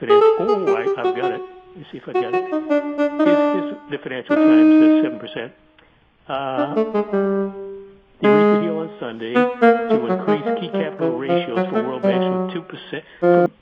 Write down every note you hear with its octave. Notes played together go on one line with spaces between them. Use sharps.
G#4
A4
G#4
G4
G4
F#4
F#4
F#4
F#4
D#4
D4
D4
D#4
D4
D4
D#4
D4
A3
G#3
G3
G#3
B3
A#3
A3
F#3
G#3
A#3
G3
E3
F3
F#3
A3
G3
F#3
F3